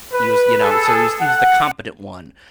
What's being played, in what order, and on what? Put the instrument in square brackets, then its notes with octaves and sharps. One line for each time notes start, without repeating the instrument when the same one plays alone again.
[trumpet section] B4
G#4 A4
F#5